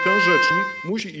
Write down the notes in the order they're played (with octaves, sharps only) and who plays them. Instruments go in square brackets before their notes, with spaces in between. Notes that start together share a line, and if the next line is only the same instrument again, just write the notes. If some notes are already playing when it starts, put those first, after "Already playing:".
Already playing: [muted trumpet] C5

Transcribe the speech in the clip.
ten rzecznik musi